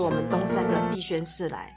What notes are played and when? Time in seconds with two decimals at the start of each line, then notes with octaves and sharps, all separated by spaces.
0.10 A#2 C5
0.30 A3 D5
0.34 F3
0.49 A#2 A#4
0.62 A4
0.68 F3 A3
0.76 A4